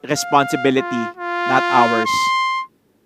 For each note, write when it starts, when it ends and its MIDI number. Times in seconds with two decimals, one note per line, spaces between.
0.16 0.69 77
0.77 1.09 65
1.17 2.02 65
2.06 2.62 84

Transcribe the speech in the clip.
responsibility, not ours.